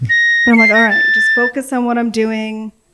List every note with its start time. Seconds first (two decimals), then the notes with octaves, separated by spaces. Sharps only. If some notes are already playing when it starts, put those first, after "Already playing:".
0.09 A#6
0.53 C#7
0.57 C7
0.74 A#6
0.90 A6